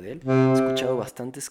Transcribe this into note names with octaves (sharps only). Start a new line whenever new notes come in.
C3